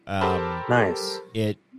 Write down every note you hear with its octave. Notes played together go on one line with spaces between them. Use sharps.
G4 A4 A#4 C5 A5 B5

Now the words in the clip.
Um, Nice. it,